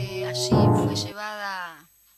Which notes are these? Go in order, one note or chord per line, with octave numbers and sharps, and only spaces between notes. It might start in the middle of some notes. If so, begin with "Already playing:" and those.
Already playing: B2
G2 A#2 D3 F3 G#3
G#2